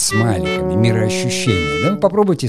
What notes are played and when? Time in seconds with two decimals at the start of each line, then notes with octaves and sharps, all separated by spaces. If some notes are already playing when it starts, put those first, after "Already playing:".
0.11 F#3 G4
0.45 A4
1.47 D3 A4
1.80 D3